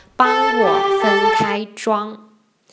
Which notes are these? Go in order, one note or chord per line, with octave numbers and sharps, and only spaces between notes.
A4
G4
A4